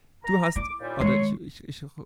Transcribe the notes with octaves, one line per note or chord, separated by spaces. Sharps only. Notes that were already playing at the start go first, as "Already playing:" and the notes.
A#5
E4 D6
D#2 A#2 G3
D#3 G#3 C#5 C6 C#6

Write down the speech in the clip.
du hast. Warte, ich, ich, ich